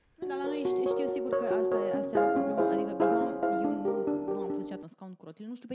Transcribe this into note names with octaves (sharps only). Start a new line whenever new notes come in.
F#4
A#4 C#5
F#4
A#4 C#5
F#4
A#4 C#5
F#4
A#4 C#5
C#4
E4 G#4 C5 F5
C#4
E4 G#4 C5 F5
C#4
E4 G#4 C5 F5
C#4
E4 G#4 C5 F5
D4
G4 A#4
D4
G4 A#4
D4